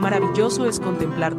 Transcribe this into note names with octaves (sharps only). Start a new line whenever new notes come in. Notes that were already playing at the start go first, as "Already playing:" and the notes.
Already playing: G3
G4
F4
B3
C4